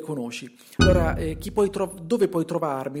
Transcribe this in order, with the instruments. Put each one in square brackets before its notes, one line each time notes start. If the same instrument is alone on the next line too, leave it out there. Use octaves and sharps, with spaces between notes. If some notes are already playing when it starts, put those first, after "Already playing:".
[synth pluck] G1 E2 D#6 F#6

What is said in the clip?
conosci. Allora, eh, puoi tro- dove puoi trovarmi?